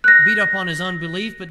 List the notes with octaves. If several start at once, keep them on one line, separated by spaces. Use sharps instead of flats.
F#6 A#6